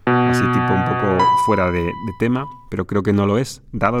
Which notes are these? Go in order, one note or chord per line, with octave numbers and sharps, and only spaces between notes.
B2
B5